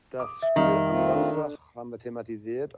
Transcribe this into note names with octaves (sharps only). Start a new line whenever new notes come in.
D6 D#6
E5
F1 D#3 G3 F5
A3 C4 F4
D4 A4